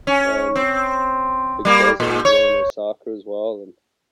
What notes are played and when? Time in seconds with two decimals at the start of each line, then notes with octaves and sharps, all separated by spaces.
0.07 C#4
0.56 C4
1.65 G3 A#3
2.00 A#2
2.25 C#5